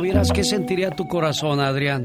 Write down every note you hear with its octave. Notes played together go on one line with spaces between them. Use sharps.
F2 B3
E2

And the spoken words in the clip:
vieras? ¿Qué sentiría tu corazón, Adrián?